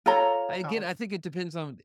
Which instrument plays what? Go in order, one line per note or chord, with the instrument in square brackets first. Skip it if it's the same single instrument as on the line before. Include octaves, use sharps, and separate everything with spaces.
[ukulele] F4 A4 C#5 A#5